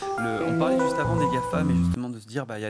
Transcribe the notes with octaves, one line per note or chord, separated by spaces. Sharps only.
G4
F5
E3
C4
B4
A#1
B4
F2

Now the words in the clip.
On parlait juste avant des GAFA, mais justement de se dire, bah, il y a